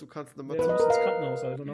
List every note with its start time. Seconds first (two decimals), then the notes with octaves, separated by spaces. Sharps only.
0.59 B4
0.69 D#5
0.80 A#4
0.90 F5